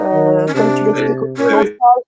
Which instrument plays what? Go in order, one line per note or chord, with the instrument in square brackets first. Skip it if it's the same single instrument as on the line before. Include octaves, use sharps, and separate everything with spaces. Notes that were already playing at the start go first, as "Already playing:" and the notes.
Already playing: [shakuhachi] D#4
[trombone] D#3
[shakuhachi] C#4
[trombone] C3 [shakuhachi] D4
[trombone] C3
[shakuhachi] C#4